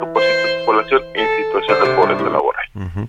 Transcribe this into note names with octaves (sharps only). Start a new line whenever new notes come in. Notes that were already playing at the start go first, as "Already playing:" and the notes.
Already playing: E3
C5
A4
D3 C5
C3
G2
A2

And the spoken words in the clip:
de su población en situación de pobreza laboral.